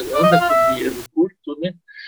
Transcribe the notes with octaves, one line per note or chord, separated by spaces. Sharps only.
D5
D#5
F5
F4
E5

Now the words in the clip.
anda com dinheiro curto, né?